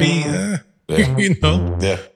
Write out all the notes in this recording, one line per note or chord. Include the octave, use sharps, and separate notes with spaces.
D3
C3
E2
F2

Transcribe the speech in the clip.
me, uh, right. you know, Yeah.